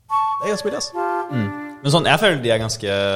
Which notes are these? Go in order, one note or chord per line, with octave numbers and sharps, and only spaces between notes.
A5 C#6
C#5 D5
F4 G4 A5
D4
G#4